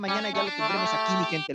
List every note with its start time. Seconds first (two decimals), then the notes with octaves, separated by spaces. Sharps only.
0.08 G3 C#4
0.34 A3 C#4
0.46 D4
0.60 A3
0.69 G3
0.77 A3
0.85 G4
1.23 G4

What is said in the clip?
mañana ya lo tendremos aquí, mi gente.